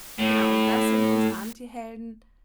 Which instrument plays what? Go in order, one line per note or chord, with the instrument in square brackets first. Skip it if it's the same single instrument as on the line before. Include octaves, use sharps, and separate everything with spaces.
[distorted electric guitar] A2